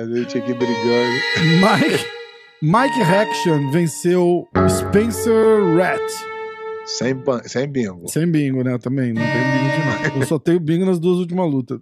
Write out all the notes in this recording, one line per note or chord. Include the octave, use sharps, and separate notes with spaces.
C#4
A#4
G#4 B6
D3 A#5
C#2 F#2 G#4 E5
A4
C#3 D4 D#4 D5 A#6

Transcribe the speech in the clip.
A gente aqui brigando. Mike, Mike Haction venceu Spencer Rat. Sem. Sem bingo. Sem bingo, né? Também. Não tenho bingo aqui, não. Eu só tenho bingo nas duas últimas lutas.